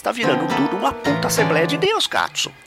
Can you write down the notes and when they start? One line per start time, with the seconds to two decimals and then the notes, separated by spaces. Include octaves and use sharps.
0.22 D3 F3 B3 C4
0.49 A#3 B3 E4 A4 B4
1.04 A2 E3 F4 A#5
1.37 D3 E3 G#3 C#4 D4 D5